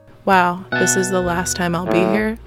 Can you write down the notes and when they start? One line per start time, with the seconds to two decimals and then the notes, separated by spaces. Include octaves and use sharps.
0.72 B2 E5 F#5 G#5 A5
1.86 D#2 A2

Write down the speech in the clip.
wow, this is the last time I'll be here.